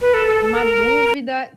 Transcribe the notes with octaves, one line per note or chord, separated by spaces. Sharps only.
B4
A4
A4
A4
A#4